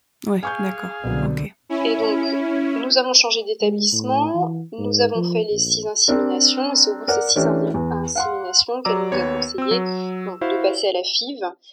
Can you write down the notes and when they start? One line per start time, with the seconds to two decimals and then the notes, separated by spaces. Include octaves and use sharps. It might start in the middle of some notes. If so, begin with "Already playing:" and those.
0.43 G#4 F5 G#5 C#6 G6
1.04 C2 B2 D3 F#3 B3
1.69 C#4 E4
3.61 G#3
3.92 A2
4.35 E3
4.78 G#2
5.15 F3
5.51 A#1
6.08 C4 D4 A#4
7.08 A#4 D5 F#5
7.36 E3 A3 C#4 D4 G4
7.74 E2
8.15 F5 F#5 C6
8.85 F#3 D5 A#5 D6 E6
9.12 D#2 B3 C#5
9.58 C4 E6
9.71 F#3
10.41 E4 F#4 C5 F5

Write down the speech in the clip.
Oui, d'accord, ok. Et donc nous avons changé d'établissement, nous avons fait les six inséminations et c'est au bout de ces six inséminations qu'elle nous a conseillé bon, de passer à la FIV.